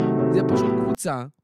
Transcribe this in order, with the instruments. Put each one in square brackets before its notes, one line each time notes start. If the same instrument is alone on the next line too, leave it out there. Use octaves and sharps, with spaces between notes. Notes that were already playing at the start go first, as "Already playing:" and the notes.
Already playing: [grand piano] C3 D#3 F#3 A3
C3 D#3 F#3 A3
A2 F#3 B3 E4 G4